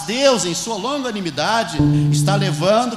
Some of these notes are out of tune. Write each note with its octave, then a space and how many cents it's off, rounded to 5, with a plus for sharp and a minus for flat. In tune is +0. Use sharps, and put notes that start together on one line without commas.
D3 +5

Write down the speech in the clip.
Deus, em sua longanimidade, está levando